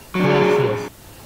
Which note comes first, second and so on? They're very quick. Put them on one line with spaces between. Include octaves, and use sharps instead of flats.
F#3 D4 G#4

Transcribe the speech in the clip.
Gracias.